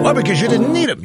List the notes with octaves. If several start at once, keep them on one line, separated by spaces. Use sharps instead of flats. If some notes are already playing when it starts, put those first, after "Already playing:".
Already playing: D3 A#3 F4 C5
F1 F2 C3